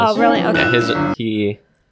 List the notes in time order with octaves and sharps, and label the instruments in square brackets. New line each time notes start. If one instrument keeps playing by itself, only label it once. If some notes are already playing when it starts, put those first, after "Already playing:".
[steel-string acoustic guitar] C4 C#4 D#4
[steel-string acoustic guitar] E3 [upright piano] F3
[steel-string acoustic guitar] E4 F4 [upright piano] F#6 E7
[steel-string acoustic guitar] G2 E4
[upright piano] G1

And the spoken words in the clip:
Oh, really? Okay. Yeah. His he,